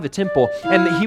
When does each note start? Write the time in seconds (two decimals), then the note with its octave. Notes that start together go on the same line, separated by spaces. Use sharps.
0.23 D5
0.64 E4 F5